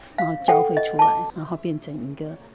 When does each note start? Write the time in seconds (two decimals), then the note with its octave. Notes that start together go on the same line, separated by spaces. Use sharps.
0.18 F5
0.48 A4 F#5 G5
0.77 D#5
0.99 A5 D6